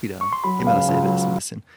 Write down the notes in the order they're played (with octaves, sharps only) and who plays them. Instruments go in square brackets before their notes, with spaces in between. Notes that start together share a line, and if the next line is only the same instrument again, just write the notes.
[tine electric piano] C#6
C6
[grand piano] F#3 [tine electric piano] B5
[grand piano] C#2
[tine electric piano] F5
[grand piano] C#3
C#2
F#3